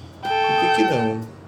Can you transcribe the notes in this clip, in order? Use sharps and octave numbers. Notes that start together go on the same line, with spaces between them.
A4 G5